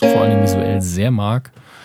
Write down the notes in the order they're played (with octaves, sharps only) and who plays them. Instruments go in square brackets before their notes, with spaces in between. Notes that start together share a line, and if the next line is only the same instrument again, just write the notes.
[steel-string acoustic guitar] A#3 C#4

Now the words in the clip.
vor allen Dingen visuell sehr mag.